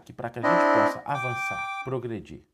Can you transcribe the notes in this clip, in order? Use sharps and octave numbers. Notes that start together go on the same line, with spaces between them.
C4 D4 E4 D#5
G5 D6